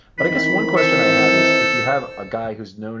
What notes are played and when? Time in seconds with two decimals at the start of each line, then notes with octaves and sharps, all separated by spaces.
0.19 D#3 E3 C4 B5
0.77 A4 C5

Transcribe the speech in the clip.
But I guess one question I have is if you have a guy who's known